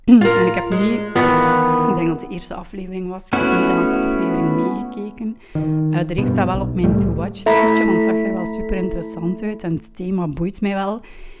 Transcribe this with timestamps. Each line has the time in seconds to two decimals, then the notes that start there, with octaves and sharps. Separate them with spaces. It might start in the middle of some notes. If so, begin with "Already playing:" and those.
0.21 F4 A#4
0.72 G#3
1.16 D#3 E3 B3 F4
3.33 A3 B3 C#4 E4 F#4
5.55 D#3
6.18 G2 B2
6.54 B1
6.84 C#2 A2 G3 A3
7.46 A3 E4 A#5 B6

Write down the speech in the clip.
en ik heb niet, ik denk dat het de eerste aflevering was, ik heb niet de hele aflevering meegekeken. Uh, de reeks staat wel op mijn to-watch-lijstje, want het zag er wel super interessant uit en het thema boeit mij wel.